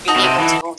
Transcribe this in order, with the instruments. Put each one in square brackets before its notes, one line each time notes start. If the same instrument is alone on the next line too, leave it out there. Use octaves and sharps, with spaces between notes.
[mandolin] D#4 F#4 A4
[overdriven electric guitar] B2
C3
E3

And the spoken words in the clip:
be able to move